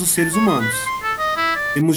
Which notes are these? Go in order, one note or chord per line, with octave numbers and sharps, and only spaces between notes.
A5
C#5
D#6
B4
C5
C6
A4
D#5
E4
D5